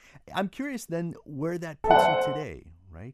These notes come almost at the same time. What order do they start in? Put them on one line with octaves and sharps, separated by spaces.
A4 E5 F#5 D5 C5